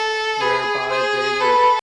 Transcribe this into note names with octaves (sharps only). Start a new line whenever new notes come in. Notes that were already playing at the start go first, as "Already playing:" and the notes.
Already playing: A4
G#4 B4
G#4 C5
A4 B4